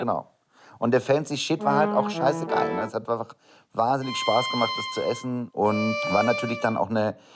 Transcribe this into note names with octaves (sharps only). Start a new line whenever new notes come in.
G#3
E3
G3 A#3 E4 F#4 A4
C6
D5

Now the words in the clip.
genau. Und der fancy Shit war halt auch scheiße geil. Ne? Es hat einfach wahnsinnig Spaß gemacht, das zu essen und war natürlich dann auch eine,